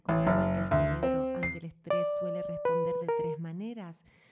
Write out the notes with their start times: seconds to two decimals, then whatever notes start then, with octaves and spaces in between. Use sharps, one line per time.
0.09 A1
0.27 F#1
0.71 D2
1.03 C4
1.43 C7
1.90 D5
2.65 B4
3.09 A#4